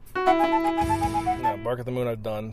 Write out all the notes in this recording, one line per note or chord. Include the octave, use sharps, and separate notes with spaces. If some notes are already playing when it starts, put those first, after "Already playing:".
F#4
E4 F#5
G#5
E4
A5
G#5
G#5
A5
G#5
G#5
F#5
A5